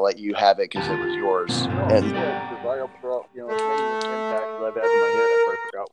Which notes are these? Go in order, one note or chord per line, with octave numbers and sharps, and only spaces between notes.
D#2 F4 G4 A5 B5
F4
B2 A#3 C4
B1 G2 C4
G3
D5 G5 A#5
A3
A#4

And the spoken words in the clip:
let you have it because it was yours. no, and because I throw you know as many impacts as I've had to my head, I probably forgot